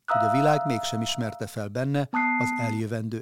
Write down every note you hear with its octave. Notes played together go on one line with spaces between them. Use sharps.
E5 F5 A#5 D#6 E6 F#6
B3 A5 D#6 F#6 C7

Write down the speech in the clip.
hogy a világ mégsem ismerte fel benne az eljövendő